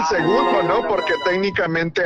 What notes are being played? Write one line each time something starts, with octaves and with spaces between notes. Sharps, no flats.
B3 F4 G#4 A#5
B5